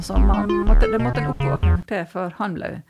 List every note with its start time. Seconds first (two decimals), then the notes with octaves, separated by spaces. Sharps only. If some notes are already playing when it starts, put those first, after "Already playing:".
0.16 G#1
0.34 G#3
0.49 F4
0.67 D1
0.83 A4
0.99 B2
1.15 D3
1.40 C#3
1.63 E2